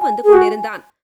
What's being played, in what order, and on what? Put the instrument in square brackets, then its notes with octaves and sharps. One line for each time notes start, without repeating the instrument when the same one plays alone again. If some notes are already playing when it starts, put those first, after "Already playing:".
Already playing: [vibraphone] G#5
[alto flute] G#4
F#4